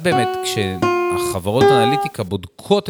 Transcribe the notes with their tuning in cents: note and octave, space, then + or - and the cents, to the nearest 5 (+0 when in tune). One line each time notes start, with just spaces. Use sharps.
F#4 +5
F4 +20
G4 +40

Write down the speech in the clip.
באמת, כש... החברות אנליטיקה בודקות